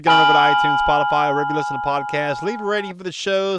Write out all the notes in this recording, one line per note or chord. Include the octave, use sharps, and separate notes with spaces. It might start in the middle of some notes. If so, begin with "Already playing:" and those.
G#5 B5 F6 F#7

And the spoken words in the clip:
Get on over to iTunes, Spotify, wherever you listen to podcasts. Leave a rating for the show.